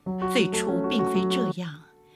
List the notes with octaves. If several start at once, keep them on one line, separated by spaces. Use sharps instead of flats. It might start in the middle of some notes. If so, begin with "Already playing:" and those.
F#3
F#4
F#4
A3
C#4
F#4
F#4
F#3
F#4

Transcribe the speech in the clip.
最初并非这样。